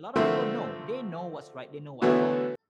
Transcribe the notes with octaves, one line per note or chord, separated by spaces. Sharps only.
D3 F3 A3 A#3 C4 E4
B2 D3 E3 F#3 A3 B3